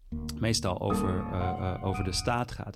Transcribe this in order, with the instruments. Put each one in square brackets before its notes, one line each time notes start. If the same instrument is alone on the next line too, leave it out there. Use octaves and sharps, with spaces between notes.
[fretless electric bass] D2 [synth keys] A#3
[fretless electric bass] D1 A2 C#4 [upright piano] D#2 A4 D#6 [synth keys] G3 A#3
[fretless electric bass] B2 F#3 G#3 [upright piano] F5 F#5 [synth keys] C6
[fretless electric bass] D#1 C2 G2 [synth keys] D#6 D7 D#7